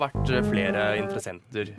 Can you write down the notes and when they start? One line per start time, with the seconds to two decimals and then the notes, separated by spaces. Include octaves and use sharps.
0.15 G1
0.33 G#3
0.66 G3
0.98 G3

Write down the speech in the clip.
vært eh, flere interessenter